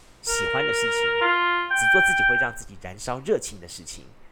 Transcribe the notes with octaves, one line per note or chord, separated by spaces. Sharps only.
A#4
F4
G5